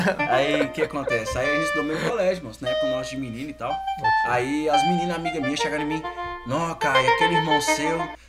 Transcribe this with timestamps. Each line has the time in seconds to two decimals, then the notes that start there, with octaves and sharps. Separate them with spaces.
0.19 D4
0.32 F4
0.44 D#5
1.10 D5
1.26 C5
1.44 D5
2.66 D#5
3.70 G5
3.87 G5
4.04 A5
4.73 G5
5.25 F5
5.43 D5
5.60 A#4
5.78 A4
5.90 A4
6.04 F4
6.17 F4
6.81 A4
6.94 C5
7.08 A#4
7.21 A4
7.34 A4
7.51 A4
7.68 D#4
7.85 D4
7.99 F4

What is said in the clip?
Aí o que acontece? Aí a gente estudou no mesmo colégio, moço, na época nós de menino e tal. Aí as meninas amigas minhas chegaram em mim, não, Caio, aquele irmão seu